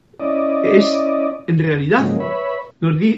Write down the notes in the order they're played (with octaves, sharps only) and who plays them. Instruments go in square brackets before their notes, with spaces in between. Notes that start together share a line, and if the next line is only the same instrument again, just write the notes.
[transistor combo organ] C#4 E4 D5 D#5
G#2 C#3 F3 F#3 G#3 A#3
B4 C#5 E5 B5